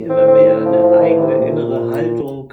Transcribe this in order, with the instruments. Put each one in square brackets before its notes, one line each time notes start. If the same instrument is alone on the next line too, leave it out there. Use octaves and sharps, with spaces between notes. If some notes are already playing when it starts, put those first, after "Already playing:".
Already playing: [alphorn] A2
[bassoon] C4
C4
F3
F3
E3
C3
[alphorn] A#2